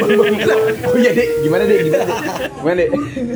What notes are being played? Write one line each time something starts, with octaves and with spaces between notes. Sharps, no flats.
G#4
A4
B4
A#4